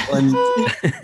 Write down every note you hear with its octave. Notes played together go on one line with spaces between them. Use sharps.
B4